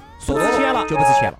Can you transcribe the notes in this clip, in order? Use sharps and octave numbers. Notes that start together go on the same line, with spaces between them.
D#4 A4
C#5 G#5 A#5